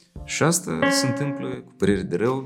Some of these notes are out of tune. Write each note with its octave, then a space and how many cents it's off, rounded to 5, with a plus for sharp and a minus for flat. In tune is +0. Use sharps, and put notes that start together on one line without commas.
C#4 +0 C5 +40